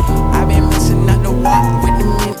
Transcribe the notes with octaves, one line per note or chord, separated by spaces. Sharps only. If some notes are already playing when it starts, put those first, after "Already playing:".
Already playing: B5
D#2
D#2
D#3
A#2
G#3
B3
G#5
A#2 A#5
A#2
A#5
G#3